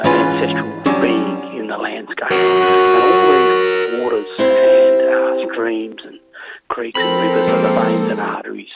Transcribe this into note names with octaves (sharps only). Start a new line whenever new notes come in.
G#2 E3 C#4 F4 B4
F#3 G3 C#4 D4
F#4 A#4 C#5
C4 E4 G4 C5
F3 C4 A4 A#4 A#5 B5
G#3 A#3